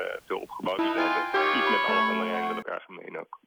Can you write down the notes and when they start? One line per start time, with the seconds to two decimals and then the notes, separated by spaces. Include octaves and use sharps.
0.79 D#4 E4 B4 A5
0.98 F4 G5 G#5
1.34 D#3 F4 G4 C#5 D6
1.66 B5
1.89 A3 C#4 C#6
2.32 C5 C#5 F#5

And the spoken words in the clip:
veel opgebouwd. Dus ze hebben iets met Alphen aan de Rijn met elkaar gemeen ook.